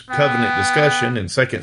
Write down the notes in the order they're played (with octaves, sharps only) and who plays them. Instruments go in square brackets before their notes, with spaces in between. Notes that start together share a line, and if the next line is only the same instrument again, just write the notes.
[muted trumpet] B3 [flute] G5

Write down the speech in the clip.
covenant discussion in 2